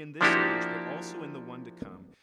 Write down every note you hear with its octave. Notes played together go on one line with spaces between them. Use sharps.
F3 A#3 D4 E4 F#4 G4